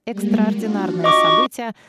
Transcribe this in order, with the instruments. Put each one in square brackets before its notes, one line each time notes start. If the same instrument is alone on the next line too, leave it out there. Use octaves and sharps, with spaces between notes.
[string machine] G3 G#3 A#3
D4 F4 F#4
[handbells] D#5 D6 [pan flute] C#6